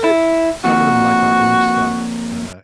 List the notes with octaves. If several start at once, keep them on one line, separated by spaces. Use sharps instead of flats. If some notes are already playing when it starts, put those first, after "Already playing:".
E4
F2 A#2 F#4